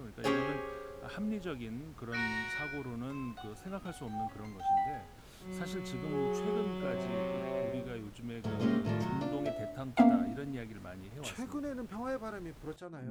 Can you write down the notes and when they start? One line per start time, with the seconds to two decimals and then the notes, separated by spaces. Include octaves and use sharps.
0.24 C#4 E4 G4 G#4 C5 C#5
2.12 F#4 A#5 F#6 A#6 D7
3.10 C5
3.37 F#5
3.52 F#4
3.68 D#4
3.85 F#5
4.07 G5
4.29 C#4
4.45 C6
4.60 G5
4.77 B5
4.94 G#4
5.42 F#3
6.06 G#4
6.81 C3 C#5
8.44 D2 G#2 F#3
8.60 C3 G#3 A#3 C#4 G4
8.85 A2 D#3 F3 G3
9.00 D#3 F#3
9.21 D4 F4
9.46 E5
9.97 A#3 B3 C#4 E5 F5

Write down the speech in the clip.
그러니까 이거는 합리적인 그런 사고로는 그 생각할 수 없는 그런 것인데 사실 지금 최근까지 그 우리가 요즘에 그 중동의 대탕트다 이런 이야기를 많이 해왔습니다. 최근에는 평화의 바람이 불었잖아요.